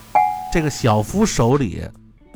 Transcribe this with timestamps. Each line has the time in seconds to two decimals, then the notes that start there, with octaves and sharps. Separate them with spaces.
0.15 F#5 G#5